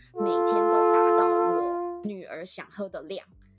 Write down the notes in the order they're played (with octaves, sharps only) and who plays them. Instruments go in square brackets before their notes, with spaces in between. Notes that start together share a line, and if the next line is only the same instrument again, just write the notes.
[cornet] F4 [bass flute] A4